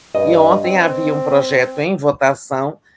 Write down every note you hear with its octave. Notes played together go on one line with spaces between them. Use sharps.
G2 D#5
C4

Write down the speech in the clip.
e ontem havia um projeto em votação